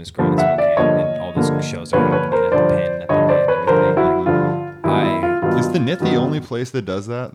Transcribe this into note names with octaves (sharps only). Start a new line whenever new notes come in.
G2 D3 F3 A#3
E5 F#5
D5 E5
G2 D3 F3 A#3 C#5 D#5
G2 D3 F3 A#3
G2 D3 F3 A#3 B4 C#5
B4 C#5
A#4 C5
G2 D3 F3 C5 D5
G2 D3 F3 C#5 D#5
C5 D5
B4 C#5
G2 D3 F3 A#4 C5
E4 F#4
G2 D3 F3 F4
G2 D#3 F#3 B3 E4
E4
F4
G2 D#3 F#3 B3 F4
G2 D#3 F#3 B3